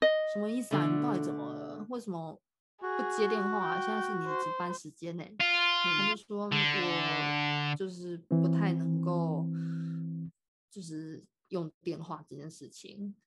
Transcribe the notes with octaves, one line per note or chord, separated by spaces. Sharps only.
D#5
B2 D3 A3
F#4 G#4
G5
C5
F4
D3
E3 C4